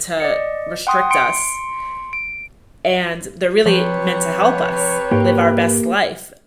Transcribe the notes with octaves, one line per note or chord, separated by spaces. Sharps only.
D5 D#5 C#7
F#5 G5 C6 D#6
C6 C#7 D7
D7
C3 F3 B4 C#5
G#2 A#3 G4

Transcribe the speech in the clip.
to restrict us. And they're really meant to help us live our best life.